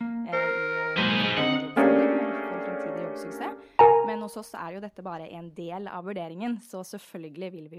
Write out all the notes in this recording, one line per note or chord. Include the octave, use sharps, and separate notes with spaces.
A#3
A#4 C5
F#3 G#3 A#3 G#4 B4 C5 D#5
D3 C4 D#4 F#5
A3 A#3 C#4 D4 G4 G#4
A#4 G#5 A#5